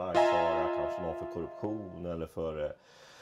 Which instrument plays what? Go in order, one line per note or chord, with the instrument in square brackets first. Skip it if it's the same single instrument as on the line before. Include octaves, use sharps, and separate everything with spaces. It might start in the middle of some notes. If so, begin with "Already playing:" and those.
[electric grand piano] F4 D#5 E5 G#5 A#5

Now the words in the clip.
anklagar kanske någon för korruption eller för eh,